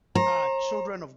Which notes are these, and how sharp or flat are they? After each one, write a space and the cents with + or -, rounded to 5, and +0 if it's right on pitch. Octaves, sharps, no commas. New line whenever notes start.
C5 +45 A#5 +0